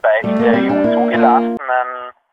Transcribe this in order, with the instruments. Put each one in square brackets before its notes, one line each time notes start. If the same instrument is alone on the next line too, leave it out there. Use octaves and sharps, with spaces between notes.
[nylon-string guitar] G3 [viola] A3
[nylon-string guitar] A#3
[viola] G3 [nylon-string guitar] C4
[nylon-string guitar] D4
[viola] A#3 [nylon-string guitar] E4
[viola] A#3 [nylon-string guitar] F4